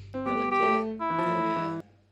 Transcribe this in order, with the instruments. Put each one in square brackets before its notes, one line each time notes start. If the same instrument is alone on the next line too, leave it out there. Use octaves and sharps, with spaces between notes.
[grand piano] C4
[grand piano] B3 [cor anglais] G4
[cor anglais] G4
[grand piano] A3
[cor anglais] E4
[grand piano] E3
F3
E3
E3